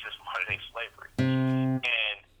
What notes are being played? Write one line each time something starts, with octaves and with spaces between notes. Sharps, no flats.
C3